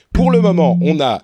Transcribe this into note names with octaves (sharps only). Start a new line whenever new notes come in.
F3